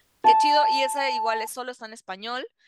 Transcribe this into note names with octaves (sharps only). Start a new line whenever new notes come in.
A5